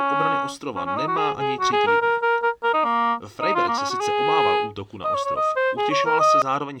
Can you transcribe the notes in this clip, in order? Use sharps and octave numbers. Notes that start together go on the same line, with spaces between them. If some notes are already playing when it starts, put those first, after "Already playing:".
Already playing: C#4
C#4
C#4
D#4
F#4
G#4
G#4
F#4
G#4
A#4
A#4
A#4
A#4
A#4
D#4
A#3
D#4
F4
A#3
C#4
F#4
G#4
D#5
C#5
C#5
D#5
C5
G#4
C#5
A#4
D#5